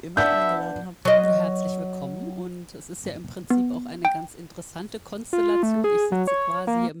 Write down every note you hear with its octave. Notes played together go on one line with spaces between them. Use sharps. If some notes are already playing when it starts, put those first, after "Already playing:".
B3 D4 E5 G6
F#3 D#5
B3
G5
F4
A3
G#4
F#3
C#5
A#3